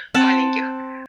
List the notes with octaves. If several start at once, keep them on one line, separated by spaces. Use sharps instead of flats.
C4 F#5 A5